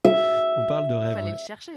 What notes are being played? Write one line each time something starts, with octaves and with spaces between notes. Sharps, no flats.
E5